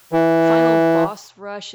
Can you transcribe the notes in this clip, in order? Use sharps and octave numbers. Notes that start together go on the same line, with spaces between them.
E3